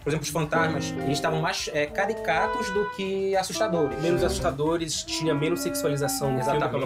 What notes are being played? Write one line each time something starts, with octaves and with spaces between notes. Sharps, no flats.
D3 D#3
G2 A#2 E3 C4 D#4 A#4 C#5
G4 F5
A3 D#5
B4 B5 F#6
E4 D6
G#4 G5
C3
G3
C#2 C4 F#4
C3 C5
E4
C#4
D5
G5
A3
A5